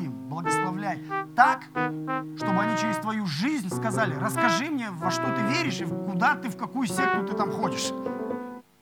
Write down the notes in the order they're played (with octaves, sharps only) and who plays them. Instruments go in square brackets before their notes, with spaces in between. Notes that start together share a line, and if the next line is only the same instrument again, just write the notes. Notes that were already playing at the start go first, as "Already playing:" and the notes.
Already playing: [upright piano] C3
[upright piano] D#3 [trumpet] A4
[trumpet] G4
C4
[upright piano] D#3 [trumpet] B3
[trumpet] C4
[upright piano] B2 [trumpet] D#4
[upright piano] B2
C3
[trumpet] E4
[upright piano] B2 [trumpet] E4
[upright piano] C3
C3
F#3
E3
F#3
F#3
[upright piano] G3 [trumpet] F#4
[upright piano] G3
A3
G3
A3
C4
C4
B3
A3
B3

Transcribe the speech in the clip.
им, благословляй. Так, чтобы они через твою жизнь сказали, расскажи мне, во что ты веришь и куда ты, в какую секту ты там ходишь.